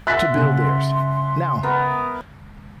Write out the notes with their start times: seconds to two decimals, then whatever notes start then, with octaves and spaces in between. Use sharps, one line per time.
0.07 E5 F#5 C6 F#6 A6 B6
0.35 C#3
1.63 B3 A#4